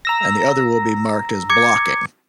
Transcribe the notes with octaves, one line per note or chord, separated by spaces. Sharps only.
A#5 E6 A#6
D6 G#6 C#7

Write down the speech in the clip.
and the other will be marked as blocking,